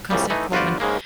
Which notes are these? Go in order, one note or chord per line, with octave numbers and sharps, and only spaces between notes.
C2 A#2 C#3 G3
E3 A3 D#4
G1 F4 F#4 B4 C5 D5
G#2 C#3 G#3 A#3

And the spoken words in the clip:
koncept, hvor man